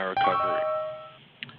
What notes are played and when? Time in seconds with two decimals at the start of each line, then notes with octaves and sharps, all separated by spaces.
0.17 G5
0.24 C#6
0.32 E6
0.40 D#5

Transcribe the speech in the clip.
recovery?